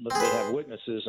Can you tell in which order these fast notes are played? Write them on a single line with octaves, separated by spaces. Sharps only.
C4 G#4 B4 C5